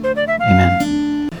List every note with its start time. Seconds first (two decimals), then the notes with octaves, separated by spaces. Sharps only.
0.04 C5
0.16 D5
0.27 E5
0.39 F5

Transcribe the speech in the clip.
Amen.